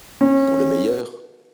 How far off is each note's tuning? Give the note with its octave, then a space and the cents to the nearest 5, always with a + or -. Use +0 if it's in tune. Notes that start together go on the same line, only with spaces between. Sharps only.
C#4 -30